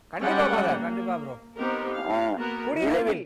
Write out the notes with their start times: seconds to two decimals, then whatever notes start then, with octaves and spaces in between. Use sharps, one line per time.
0.22 G3 G#3 C#4 D5 F#5 G5
0.69 A#3
1.57 B3 C4 D#4 G4 A#4
1.93 F5
2.37 A#3 B3 F#4 A#4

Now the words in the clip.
கண்டிப்பா பிரதர் கண்டிப்பா ப்ரோ கூடிய விரைவில்.